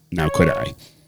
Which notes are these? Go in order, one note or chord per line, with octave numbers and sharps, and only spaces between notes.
C#5